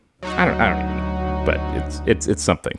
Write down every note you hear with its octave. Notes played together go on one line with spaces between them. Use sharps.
D2 F#3 D#4 F#4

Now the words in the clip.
I don't I don't even know. But it's it's it's something.